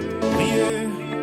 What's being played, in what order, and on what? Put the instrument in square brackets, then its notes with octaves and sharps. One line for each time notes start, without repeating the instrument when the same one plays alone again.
[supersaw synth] A3 C#4 E4 A4 C#5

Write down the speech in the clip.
riez,